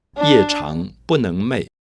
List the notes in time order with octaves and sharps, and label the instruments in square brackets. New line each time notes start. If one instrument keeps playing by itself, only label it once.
[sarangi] D4